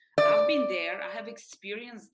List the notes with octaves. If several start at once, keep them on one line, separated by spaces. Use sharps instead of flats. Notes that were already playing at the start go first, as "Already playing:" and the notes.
D5